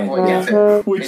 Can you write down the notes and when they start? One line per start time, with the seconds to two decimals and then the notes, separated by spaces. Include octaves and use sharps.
0.15 F#3
0.51 G#3